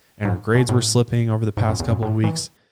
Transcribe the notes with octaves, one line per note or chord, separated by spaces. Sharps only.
G#2
B2
A2
G#2
F#2
E2
F#2
A2
E3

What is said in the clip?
and her grades were slipping over the past couple of weeks.